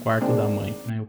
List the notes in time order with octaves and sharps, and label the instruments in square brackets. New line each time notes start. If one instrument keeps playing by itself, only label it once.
[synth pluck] D#3 G#3 C4 [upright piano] A#3 D4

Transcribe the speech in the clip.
quarto da mãe, né?